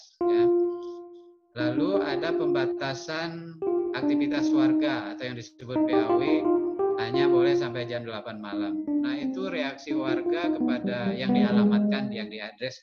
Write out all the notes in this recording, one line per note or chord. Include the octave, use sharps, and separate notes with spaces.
F4
D#4
D4
G4
F4
F4
G4
F4
D4
D#4
D#4
G4
F4
D#4
F4
G4
F4
D#4
D4
C4
D#4
F4
F4
D#4
B3
G3
G3
B3
G#3
G3
G#3